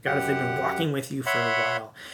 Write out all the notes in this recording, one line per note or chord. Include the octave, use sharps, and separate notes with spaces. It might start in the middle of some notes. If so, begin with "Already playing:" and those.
F#2 G4 F#5
C#5 E5 F#5 B5 C6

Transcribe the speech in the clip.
God, if they've been walking with you for a while,